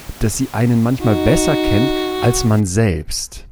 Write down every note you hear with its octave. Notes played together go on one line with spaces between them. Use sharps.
D#4 F#4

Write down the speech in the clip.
dass sie einen manchmal besser kennt als man selbst.